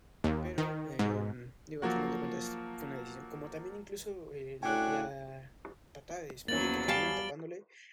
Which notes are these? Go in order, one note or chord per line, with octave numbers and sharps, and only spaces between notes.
D#2
D#3
G#2
F3 F#3 A#3 F#4
A2 C#4 D4 F#4 G5 F#6
E2 F3 F#3 A#3 C#4 A6 F#7
G3 F5 G#5 A5 D7 G7